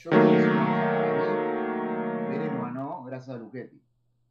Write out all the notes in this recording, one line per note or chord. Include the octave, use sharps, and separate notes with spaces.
D#3 F#3 A3 A#3